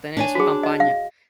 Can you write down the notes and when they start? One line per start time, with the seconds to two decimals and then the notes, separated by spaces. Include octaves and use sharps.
0.17 D4 C#5 G#5
0.35 F#4 G#4
0.63 D#5
0.80 F5